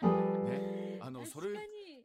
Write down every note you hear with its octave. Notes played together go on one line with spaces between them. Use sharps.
F3 G3 G#4 A4 B4